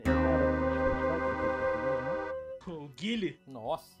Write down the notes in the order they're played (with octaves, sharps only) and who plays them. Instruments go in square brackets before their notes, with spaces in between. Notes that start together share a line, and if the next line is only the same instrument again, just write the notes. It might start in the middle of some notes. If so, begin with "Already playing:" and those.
[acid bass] D#2 [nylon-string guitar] C4 [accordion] D#4 G4 B4 [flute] C5